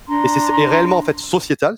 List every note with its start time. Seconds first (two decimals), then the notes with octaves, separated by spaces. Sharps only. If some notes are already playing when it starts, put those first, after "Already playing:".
0.07 D4 A#5 C6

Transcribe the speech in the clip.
et c'est réellement en fait sociétal.